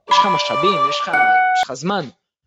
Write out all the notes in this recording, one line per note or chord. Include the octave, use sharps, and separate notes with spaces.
D5 B5
F#5